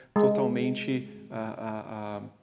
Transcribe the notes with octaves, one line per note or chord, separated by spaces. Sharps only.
G#3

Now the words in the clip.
totalmente ah, ah, ah,